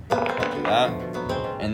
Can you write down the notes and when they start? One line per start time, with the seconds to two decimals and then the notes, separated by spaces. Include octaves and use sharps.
0.10 A#3 B3
0.25 G3 C4
0.39 D3 B3
0.55 D3
0.70 A3
0.85 F3
1.00 B2
1.14 F#3 B3
1.29 G#3 C4
1.44 B2